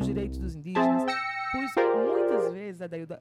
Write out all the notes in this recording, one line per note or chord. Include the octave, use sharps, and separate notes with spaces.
C2
C4 G#4 E5 A5
G5 E6 A#6 C#7
F4 G4 G#4 A#4 C5 D5